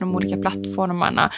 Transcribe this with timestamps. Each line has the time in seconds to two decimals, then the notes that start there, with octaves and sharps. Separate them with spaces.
0.10 G2
0.47 G2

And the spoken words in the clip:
de olika plattformarna.